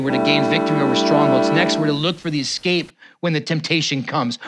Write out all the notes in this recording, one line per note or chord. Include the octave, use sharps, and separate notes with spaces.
G3 A3 D4 E4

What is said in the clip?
We're to gain victory over strongholds. Next, we're to look for the escape when the temptation comes.